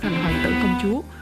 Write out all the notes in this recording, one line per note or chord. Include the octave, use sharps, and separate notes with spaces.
D3
C4
E3
B3